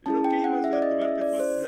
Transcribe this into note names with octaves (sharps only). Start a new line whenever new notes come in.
C#4 E4 G#4 A5
G5
F#5
E5
D5
D#5
E5
D5
C5